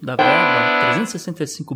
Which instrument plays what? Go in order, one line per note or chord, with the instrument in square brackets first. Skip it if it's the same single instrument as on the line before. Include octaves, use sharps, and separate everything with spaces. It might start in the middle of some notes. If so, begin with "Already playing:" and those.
[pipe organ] B3 D4 E4 [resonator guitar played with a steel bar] C5 G5